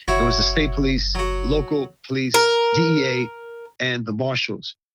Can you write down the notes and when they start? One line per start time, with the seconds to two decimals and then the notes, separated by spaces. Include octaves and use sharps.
0.08 F#1 E4 F#4 C#5
1.15 F#3 F#4
2.34 A#4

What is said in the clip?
It was the state police, local police, DEA, and the marshals.